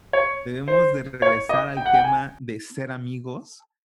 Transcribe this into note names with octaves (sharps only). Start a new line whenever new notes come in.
C#5
C5
C#5
D#5
G5
F#5
G5
G#5